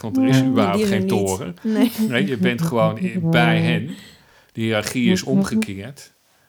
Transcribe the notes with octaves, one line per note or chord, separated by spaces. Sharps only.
C4
C4
A3
G3
F#3
E3
E3
F#3
F#3
E3
F#3
G3
A3